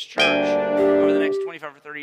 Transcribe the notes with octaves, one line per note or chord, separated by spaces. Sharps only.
D2 G3 A#3 D4 G5 G#5
G4